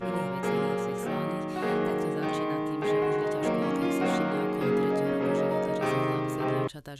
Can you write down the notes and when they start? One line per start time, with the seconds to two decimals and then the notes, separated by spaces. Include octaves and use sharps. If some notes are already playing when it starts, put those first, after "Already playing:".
Already playing: A#2 F#3 A#3 F4
0.14 A#4
0.43 A#2 F#3 A#3 G#4
1.03 D#3 F#3 A#3
1.56 F#4
1.62 D#3 F#3 A#3 G#4
2.22 D#3 G#3
2.82 D#3 G#3 G#4
3.02 F#4
3.22 D#4
3.41 D#3 F#3 A#3 D#4
3.62 C#4
3.82 F4
4.01 D#3 F#3 A#3 F#4
4.31 G#4
4.61 C#3 F#3 A#3 G#4
4.90 D#4
5.05 C#4
5.20 C#3 F#3 A#3
5.35 D#4
5.51 D#4
5.65 D#4
5.81 C3 D#3 G#3
6.40 C3 D#3 G#3